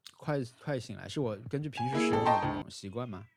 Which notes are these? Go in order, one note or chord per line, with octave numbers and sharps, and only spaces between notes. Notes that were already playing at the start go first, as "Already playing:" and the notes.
G#5
A#3 E4 G#4
A1 A4
D#5 G5 A5 A#5 C6 C#6
D2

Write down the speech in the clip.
快快醒来？是我根据平时使用的这种习惯吗？